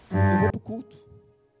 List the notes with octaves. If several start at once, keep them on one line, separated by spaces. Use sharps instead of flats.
G2